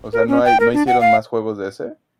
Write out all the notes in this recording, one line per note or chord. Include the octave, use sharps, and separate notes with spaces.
A#4
C#4
G5
A#4
D4
F#5
F5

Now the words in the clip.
O sea, no hay, no hicieron más juegos de ese.